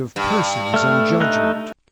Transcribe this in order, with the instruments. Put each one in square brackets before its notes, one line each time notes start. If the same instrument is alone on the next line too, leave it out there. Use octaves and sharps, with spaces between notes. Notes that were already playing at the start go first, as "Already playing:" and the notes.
[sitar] G2
[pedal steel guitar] A3 F6
A3 D#4 F#6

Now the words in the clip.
of persons and judgment.